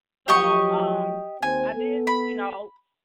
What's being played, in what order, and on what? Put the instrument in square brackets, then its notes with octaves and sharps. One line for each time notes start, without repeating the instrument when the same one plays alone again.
[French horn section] F3 F#3 [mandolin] G4 D#5 C#6
[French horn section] D#2 C4 C5 [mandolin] G#5
[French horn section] B3 A4
[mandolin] B5